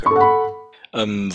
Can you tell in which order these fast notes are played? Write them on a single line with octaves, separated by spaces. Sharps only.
C#6 A4 F#5 B5